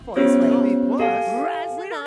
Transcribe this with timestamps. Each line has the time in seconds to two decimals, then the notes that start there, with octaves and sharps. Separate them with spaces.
0.16 B3 C#4 F4 G4 C5 C#5
0.99 G4 A4 F5 G#5